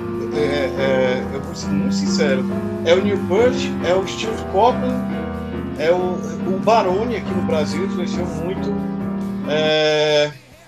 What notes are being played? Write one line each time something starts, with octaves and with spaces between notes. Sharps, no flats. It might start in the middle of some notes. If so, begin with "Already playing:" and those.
Already playing: G#1 G#2 F3 A#3 F4
E2 C3 F3 C4 E4
A#2 G3 C4 G4 A#4
F1 E2 E3
G2 E3 G3
G2 F3 A#3 F4
G#1 G#2 F3 G#3 E4
G#1 G2 F3 C4
F2 C3 G3 C#4 F4
C2 A#2 F3 C4
E2 E3 A#3 E4 G4
E2 C3 G3 A#3 E4
E2 E3 A#3
C#2 C3 F3
G2 E3 A#3
C#2 C3 G3 A#3
E2 C3 G3 C4 E4
G#1 G#2 G3 C4
A#2 G3 A#3
F1 E2 C#3 E3
C#3 E3 G3 C#4 G4
A#1 A#2 G3
C#3 G3 C4